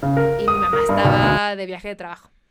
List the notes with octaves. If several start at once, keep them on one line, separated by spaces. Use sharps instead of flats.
C#3
A#4
D#6
A#4
G2
B1
D2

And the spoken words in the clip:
y mi mamá estaba de viaje de trabajo.